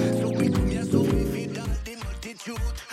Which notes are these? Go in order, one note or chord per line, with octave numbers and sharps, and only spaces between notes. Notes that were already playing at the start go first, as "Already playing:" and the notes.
Already playing: A#2 F3 G#3 C4 D#4
G2 D3 F#3 B3
C#3 E3 G3 A#3 D4